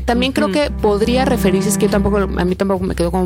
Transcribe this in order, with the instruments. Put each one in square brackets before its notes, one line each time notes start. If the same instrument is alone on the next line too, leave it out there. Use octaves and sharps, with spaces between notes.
[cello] E3 G3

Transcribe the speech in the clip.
También creo que podría referirse, es que yo tampoco, a mí tampoco me quedó como